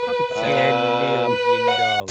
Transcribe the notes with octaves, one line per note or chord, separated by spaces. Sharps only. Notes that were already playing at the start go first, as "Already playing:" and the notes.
Already playing: B4
B4
B4
F#5